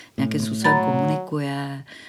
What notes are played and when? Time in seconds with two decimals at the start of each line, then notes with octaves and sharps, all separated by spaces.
0.18 A2
0.64 F#3 A#5 B5 A6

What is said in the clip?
nějakým způsobem komunikuje,